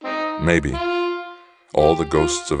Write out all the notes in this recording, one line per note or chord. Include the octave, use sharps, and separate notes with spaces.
C4 D#4
F4
G4
F4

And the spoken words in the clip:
Maybe. All the ghosts of